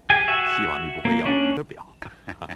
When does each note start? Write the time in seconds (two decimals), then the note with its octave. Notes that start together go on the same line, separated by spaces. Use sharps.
0.10 G4 G#4 G#5
0.28 F#4 E5
1.05 A#3
1.25 C#4 D4